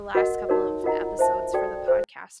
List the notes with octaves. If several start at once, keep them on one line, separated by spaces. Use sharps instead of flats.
F#4 A#4 D#5 F#5
D#4 F#4 A#4 C#5
F4 A#4 D#5 F#5 A#5
C5 E5 A5
F#4 A4 D5 G5
C5 E5